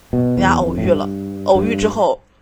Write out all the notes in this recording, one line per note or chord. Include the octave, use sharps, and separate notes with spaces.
B2
E2
F2
A2
G2
G2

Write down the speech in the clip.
你俩偶遇了，偶遇之后，